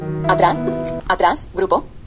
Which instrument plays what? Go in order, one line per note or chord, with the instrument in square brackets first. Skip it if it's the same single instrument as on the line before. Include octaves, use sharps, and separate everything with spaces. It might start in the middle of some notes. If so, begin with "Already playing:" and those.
Already playing: [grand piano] D#3 F#3
E4
B3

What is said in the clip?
atrás, atrás, grupo,